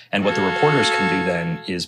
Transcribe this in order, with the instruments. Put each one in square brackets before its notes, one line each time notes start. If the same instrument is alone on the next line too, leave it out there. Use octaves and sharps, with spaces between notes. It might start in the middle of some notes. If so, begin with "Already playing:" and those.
[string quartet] F#4 A4 F5 E6 G#6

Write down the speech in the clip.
And what the reporters can do then is